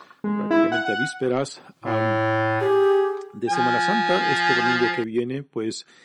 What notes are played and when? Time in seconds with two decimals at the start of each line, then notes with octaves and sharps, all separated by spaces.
0.24 G#3
0.51 E4
0.72 F#5
0.85 F#5
1.84 A2
2.60 G4 G#4
3.48 F3 G#5